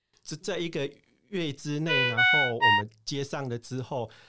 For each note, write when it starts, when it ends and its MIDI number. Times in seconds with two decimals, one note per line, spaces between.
1.88 2.10 71
2.18 2.46 78
2.62 2.77 82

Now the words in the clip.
这在一个。月之内，然后我们接上了之后